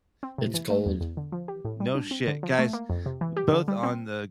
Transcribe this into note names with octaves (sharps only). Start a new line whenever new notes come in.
C4
C3
E3
A3
E2
E2
D3
F3
G4
A2
G3
D4
C4
D3
F3
A3
A#3
F2
C3
E3
G4
D3
G3
C4